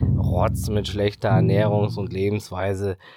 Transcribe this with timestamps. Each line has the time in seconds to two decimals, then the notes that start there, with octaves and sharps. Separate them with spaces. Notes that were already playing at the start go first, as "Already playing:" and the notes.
0.01 C#2 F#2 A2 C3
1.30 A#2 E3